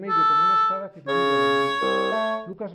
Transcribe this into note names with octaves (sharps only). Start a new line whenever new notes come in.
A4
C#3 C#5
C2
A3